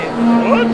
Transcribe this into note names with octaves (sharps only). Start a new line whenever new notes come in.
A#3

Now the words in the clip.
What?